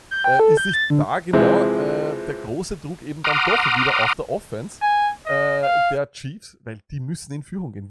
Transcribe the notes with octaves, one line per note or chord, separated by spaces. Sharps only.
G6
G5
A4
G6
A6
D3
C3 E3 F3 G#3 C4
F#5 A#5 C6 D6 D#6 F6
G#5
D#5
F5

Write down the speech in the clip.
Äh, ist nicht da genau äh, der große Druck eben dann doch wieder auf der Offense äh, der Chiefs, weil die müssen in Führung gehen.